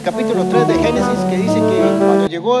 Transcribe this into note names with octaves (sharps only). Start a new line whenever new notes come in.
A3
F#3
D#3 F#4
D#2 E4
D#4
G3
B3
F#3
A2
D#4
A3
G3 E4
G3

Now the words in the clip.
capítulo 3 de Génesis que dice que cuando llegó